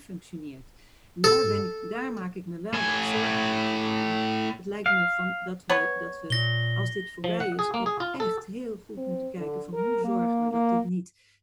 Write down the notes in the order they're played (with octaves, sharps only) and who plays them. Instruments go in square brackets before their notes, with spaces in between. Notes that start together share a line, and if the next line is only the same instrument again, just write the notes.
[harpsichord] A4
[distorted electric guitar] A2 G#5
[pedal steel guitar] F5
[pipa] B3 B4 C#5
[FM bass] A#2 [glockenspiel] A#6 G7
[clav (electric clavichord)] F3
F#5
G#4
A#3
G#4
F4
A4
[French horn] C4
D3
A#4
A#3
A#3